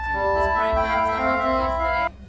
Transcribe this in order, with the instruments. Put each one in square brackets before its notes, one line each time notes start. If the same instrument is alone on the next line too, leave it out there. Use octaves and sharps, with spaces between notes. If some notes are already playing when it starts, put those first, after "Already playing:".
Already playing: [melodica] A5
G3
E4
A3 E5
E4 G5
F5
A3 G5
E5
C4 F5
C4 E5
E4
E4 F5